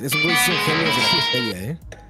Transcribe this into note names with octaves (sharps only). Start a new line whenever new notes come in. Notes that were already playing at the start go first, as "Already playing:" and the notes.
D5
B3
G#3
C#2
E4
A#4